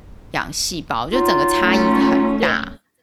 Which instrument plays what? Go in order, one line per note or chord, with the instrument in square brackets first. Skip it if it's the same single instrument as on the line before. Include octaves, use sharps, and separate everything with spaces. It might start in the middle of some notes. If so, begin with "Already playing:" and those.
[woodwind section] F#3 D#4 F4
[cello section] A3 C#4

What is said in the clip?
养细胞，就整个差异很大。